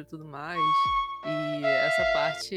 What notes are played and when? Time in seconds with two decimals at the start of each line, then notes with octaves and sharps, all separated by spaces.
0.55 C#6
1.25 E5
1.63 E5 F5